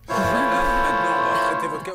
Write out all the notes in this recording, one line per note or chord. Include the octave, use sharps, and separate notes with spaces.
E3 A3 E4 F4 C5 C#5